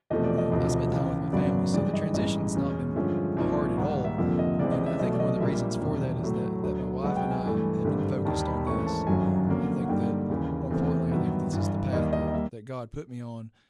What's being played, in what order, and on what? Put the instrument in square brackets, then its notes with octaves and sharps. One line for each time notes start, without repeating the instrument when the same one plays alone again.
[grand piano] E1 E2 C3 F3 A3 D#5
D5
D#5
E1 D2 C3 F3 D#5
D#5
C#2 C#3 E3
G#1 F#2 C#3 F#3 B3 D5
G2 E3 G#3 D5
D#5
A1 G2 E3 G#3 D#5
E2 B2 G#3 C#4
G2 D3 F3 G#3 C#4 E5
C2 A#2 F3 A#3 D#4
G#2 D#3 G3 A#3 F#5
E5
F1 F2 D3 F3 A#3 E5
D#5
C#2 C3 E3 G#3 C4 D5
D#5
E5
B1 B2 F#3 A3 D#5
D5
D#5
A#1 A#2 G3 A#3 E5
E1 E2 C3 D#3 G3
A2 F#3 A3
D2 D3 F#3
B1 B2 G#3 B3 F#5
G5
G#5
G2 E3 A3
G#1 G2 D3 G3
D#2 D#3 G3 A5
B5
G#1 G#2 E3 A3 C#4 C#6
A5
G1 F#2 D#3 F#3 G#5
F2 D3 F#3 A#3 C#4
F#5
G2 D3 G3 A#3 D#4 G5
D#2 C#3 E3
E2 C3 E3 A3 C4
G2 D#3 F#3 B3 E5
G1 G2 E3
D#2 D#3 G3 A#3 D#5
D#5
D#5
G3 A#3 E5